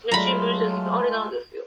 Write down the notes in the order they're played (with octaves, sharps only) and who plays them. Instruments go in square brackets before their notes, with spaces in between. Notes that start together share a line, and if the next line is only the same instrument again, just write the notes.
[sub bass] F#3 [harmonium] G#3 A3 F4 [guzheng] A#5 B5